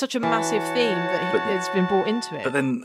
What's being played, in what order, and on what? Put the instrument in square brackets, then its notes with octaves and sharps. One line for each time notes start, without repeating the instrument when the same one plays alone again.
[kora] E3 [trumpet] F#4 [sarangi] C#5 [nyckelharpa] A5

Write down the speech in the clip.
such a massive theme that he, But it's been brought into it. But then